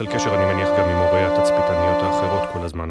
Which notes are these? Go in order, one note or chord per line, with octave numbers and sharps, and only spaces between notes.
F3 D4 D5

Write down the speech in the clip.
על קשר, אני מניח, גם עם הורי התצפיתניות האחרות כל הזמן